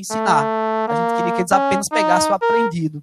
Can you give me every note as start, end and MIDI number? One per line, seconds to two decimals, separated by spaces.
0.11 0.86 57
0.88 1.40 58
1.51 1.78 61
1.92 2.30 63
2.42 2.67 70